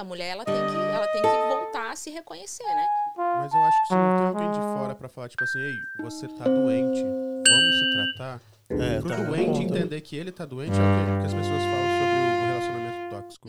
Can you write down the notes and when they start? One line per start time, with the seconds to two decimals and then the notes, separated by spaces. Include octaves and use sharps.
0.47 D3 G3 D#5
1.24 A4
2.66 G#5
3.18 F4
3.53 A5
3.91 F#3
4.35 G#3
5.38 G6
5.99 D#4
6.46 C4 C5
7.45 G6 F7 F#7
8.70 A1 D2 G#2 B2
9.10 E4 A#4 C5 F#5
9.37 A#2 F3 F#3 G#3 A#3
10.68 G2
11.33 F4